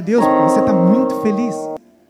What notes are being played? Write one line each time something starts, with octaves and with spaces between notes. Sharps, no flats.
D#3 C4 C#5 A#5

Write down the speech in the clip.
a Deus, porque você está muito feliz.